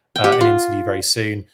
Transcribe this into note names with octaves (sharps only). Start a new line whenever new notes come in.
G5
G4
F#5
F4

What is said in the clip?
uh, an interview very soon.